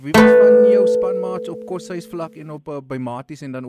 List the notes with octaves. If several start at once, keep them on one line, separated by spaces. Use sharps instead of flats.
A3 B4